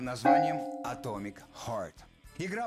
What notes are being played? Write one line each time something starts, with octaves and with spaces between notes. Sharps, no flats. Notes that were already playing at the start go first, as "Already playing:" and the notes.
C#4 D4 C5 F5 F#5